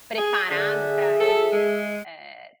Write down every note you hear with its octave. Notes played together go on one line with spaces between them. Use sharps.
G#4
D3 G#4 E5
A4
G#3